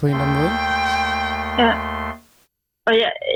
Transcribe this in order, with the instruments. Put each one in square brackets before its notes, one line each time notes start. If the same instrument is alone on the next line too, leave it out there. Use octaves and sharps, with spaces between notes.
[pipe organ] D#2 A3 C6 [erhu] G5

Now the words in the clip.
på en eller anden måde. Ikke? Ja. Og jeg,